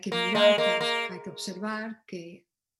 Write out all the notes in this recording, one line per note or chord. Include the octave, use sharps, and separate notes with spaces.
A#3
G#3
A#3
A#3